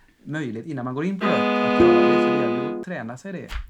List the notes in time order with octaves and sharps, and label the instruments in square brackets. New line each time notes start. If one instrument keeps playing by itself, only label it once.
[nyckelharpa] G#3 B3
[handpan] F4